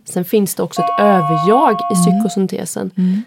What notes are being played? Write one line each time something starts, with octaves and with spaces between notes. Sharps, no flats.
F5 C#6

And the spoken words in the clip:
sen finns det också ett överjag i psykosyntesen Mm.